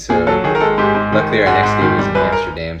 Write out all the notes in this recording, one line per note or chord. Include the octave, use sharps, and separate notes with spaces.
A#2 G#4
F#3 A4
D#3 G#4
A#4
G#3 A4
G#2 G4
G#2
D#3
G#3
G#2 F#4
G#2
D#3
G3
F#2 B4
A#4